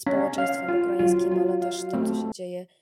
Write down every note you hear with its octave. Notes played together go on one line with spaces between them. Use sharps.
C#4
F5
F4
F#3 F4
F4
F5
A3 C4